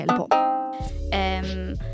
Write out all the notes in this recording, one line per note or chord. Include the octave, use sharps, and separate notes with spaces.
B3 D4
C4 D#4